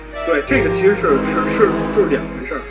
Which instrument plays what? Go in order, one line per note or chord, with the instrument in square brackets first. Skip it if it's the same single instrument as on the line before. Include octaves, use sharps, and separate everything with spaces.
[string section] D5 E5
[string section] G#1 F3 A#4 [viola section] G4
[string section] D#3 G#3 C4 [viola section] E3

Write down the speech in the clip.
对，这个其实是是是就是两回事儿。